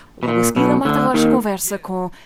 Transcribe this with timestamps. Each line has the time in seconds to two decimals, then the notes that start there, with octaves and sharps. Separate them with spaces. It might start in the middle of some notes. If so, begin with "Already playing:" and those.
0.23 B2
0.28 A#2
0.56 B1 B2
0.85 D2 D3
1.14 D#2 D#3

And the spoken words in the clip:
Logo a seguir, a Marta Rocha conversa com